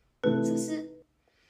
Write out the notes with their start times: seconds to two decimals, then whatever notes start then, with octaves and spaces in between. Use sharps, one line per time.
0.23 C3 E3 A3 E4 A4 B4